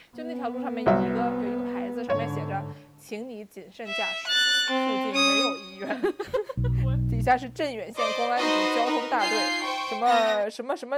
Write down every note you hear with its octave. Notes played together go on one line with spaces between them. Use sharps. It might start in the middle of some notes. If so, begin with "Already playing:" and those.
B3
C2 F#3 E5
G#2 D3 C#5
E5
F#6 A6
C4
C#4 D#6
B1
C5 D5 D#5 D6
D#4 F#4 B4 C5 D#5
D#4 A#4 B4
D#4 F4 G#5 G6 C7
C5 G5 C#6
B3 D#6 A#6